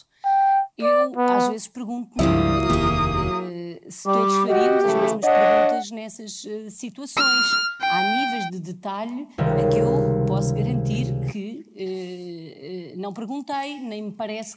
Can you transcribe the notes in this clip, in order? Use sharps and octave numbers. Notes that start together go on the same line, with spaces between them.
G5
D5
B3
C#2 G2 F3 G3 A#3 E4 D#6
F1 D#2 G4 G#4
G3 D6
F#4 G4 D#5
C#3 E3 A3
D4 C#5 D#5 F#5
F6
G5
C#2 C3 D#3 G3